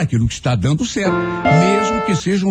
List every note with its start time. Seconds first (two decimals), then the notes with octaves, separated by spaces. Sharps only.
1.05 A2 F3 F4
1.45 C4 A4 D5 D#5 F5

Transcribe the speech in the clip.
aquilo que está dando certo, mesmo que sejam